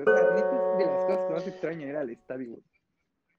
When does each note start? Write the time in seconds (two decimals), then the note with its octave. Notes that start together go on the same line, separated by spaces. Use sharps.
0.07 F#3 A4 C5